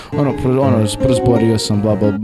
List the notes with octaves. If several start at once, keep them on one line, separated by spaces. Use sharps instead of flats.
D3
G#4
G#2
D4
C4
F#4
A#4
A#2
F#2
C#4